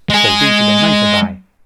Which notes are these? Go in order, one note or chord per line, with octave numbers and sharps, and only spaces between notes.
G#3 G#5